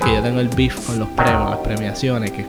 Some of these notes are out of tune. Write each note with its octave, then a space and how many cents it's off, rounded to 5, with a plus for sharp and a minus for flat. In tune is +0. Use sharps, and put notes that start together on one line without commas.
C4 +0 G#4 +0 B4 +5
D#3 +0 F#3 -10 G5 -5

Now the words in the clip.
que yo tengo el beef con los premios, las premiaciones, que es